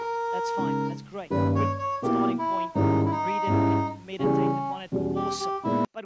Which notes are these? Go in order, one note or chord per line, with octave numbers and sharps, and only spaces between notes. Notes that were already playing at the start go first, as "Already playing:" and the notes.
Already playing: A#4
C#3 G#3 D#4
G2 D#3 A#3 C#4 B4
C#5
C#5
B2 A#3 E4 G4
E4
G#2 D#3 G3 C#4 D#4 E4
E4
D#4
G#2 G3 C#4 E4
C#3 E3 G3 C#4
E2 B2 G3 C#4
G4
G4
A#2 G#3 B3 D#4 E4